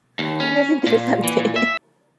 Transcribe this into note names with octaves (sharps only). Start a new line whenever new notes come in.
D#2
C#4
A#2
E3
A#2
E5